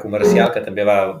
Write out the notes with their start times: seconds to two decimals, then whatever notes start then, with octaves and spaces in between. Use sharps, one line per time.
0.22 A2 F#3 G#3 A3